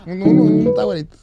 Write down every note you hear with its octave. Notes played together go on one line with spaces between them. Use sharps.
D3 D#3 F#3 D#4
B4